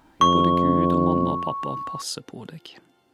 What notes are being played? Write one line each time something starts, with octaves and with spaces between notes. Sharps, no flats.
F2 C#6